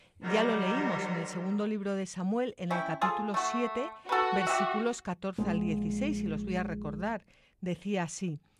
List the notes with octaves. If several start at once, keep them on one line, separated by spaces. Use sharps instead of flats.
D#3 F#3 G3 A#4 C5
C#4 E4 G5
F4 G#4 A4
A3 F#4
F#4 A4 B4
G4 E5
A#1 G#3